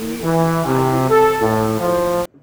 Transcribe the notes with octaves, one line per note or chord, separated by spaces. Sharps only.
E3
C3
A4
A2
F3